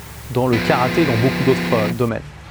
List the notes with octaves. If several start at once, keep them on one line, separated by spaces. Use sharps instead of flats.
F3 B3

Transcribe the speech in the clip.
dans le karaté et dans beaucoup d'autres euh, domaines.